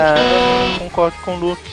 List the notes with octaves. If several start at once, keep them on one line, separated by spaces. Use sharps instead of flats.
F#3 B3 E4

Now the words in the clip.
É, eu, eu concordo com o Luke.